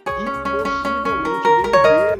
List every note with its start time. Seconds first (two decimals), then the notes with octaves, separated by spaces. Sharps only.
0.06 G#4 C#5
0.26 C#4
0.45 C#4
0.65 C#4
0.85 C#4
1.05 C#4
1.25 A#4
1.45 A#4
1.64 A#4
1.73 C#5
1.84 A#4 D#5